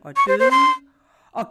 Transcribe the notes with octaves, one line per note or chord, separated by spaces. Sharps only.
C#6
C5
C5
C6